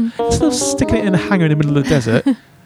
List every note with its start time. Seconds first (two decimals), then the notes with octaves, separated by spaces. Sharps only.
0.19 A#3 D4
0.41 B3 D4
0.61 C#4 G4
0.82 G#3 D#4
0.91 E4
0.99 G#3 D#4
1.25 G#3
1.46 G#3
1.68 C#4